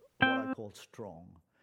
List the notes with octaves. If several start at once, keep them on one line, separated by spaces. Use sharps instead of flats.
C4 G5